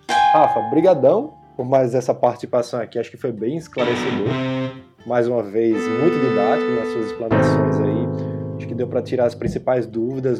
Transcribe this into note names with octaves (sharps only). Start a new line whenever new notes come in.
F4 G5 G#5
B3 D4 F#4 A4
C3 C4
B3 A4
G#2 B2 D#3 A3 C4 D#4